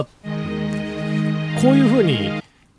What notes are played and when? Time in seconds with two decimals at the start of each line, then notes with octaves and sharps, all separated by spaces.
0.22 D#3 G#3 D#5
1.45 F5
2.07 D#5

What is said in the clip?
っこういうふうに